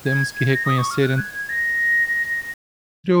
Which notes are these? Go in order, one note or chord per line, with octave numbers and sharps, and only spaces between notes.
G#6
A#6
D#6
C#6
F6
F#6
G#6
G#6
A#6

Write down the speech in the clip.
temos que reconhecer entre o